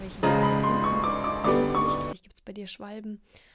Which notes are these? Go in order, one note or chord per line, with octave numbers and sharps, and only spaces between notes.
C#3 F3 G#3 A#5
B5
C6
C#6
D6
D6
D3 G3 B3 D6
C#6